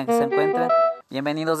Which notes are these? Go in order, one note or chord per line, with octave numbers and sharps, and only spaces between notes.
A#3
G4
B3
E5